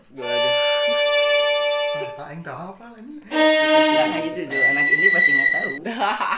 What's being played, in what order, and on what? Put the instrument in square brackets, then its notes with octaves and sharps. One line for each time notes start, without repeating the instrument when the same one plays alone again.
[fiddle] A4 D5
[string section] D#4
B6